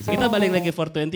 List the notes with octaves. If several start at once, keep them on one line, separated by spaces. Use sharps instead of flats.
G#3
C4
A#3
G#3
F3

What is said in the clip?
sorry Kita balik lagi 420